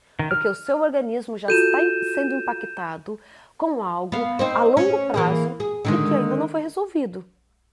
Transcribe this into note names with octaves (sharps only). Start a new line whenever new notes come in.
D#3
F6
F4 F#4 A4 G6 D#7 E7
B3 F5
C4 D#4 C5
C#4
E3 A#3 G#4
G#4
D3 D#3 G#3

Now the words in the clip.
porque o seu organismo já está sendo impactado com algo a longo prazo e que ainda não foi resolvido.